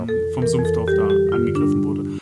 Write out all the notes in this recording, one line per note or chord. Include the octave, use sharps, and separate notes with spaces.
F2 A4
E3
E3 A#4
F2
A4
F2
G4
G3
D3 G4
G2
F4
D3
D4
G3